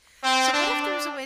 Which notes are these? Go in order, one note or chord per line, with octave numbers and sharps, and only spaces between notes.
C4
D4
D4